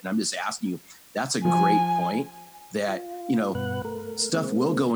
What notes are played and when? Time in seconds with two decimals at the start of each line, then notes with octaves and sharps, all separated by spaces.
1.45 F3 G#5
2.88 F4
3.55 G2 B2 B4 F#5 F#6
3.85 A3 A#4
4.33 G#3 A#3 C4